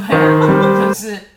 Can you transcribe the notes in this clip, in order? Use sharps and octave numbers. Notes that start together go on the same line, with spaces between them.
D#3 C5
G3